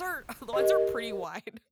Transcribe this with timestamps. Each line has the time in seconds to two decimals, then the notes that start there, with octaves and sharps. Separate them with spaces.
0.53 D#5
0.56 G4
0.59 A#4